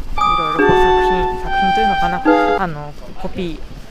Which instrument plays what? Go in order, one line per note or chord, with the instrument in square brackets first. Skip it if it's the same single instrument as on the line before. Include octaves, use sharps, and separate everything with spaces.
[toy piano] G#5 D#6 [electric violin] D6
[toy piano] D4 G#4 [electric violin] F#4 A5
[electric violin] G5
[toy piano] D#4 B4 [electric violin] G#4 F5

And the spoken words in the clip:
いろいろこう作品作品というのかな。あのコピー